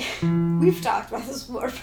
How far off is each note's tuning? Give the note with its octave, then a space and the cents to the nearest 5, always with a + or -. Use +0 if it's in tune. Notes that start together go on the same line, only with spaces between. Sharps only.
E3 +40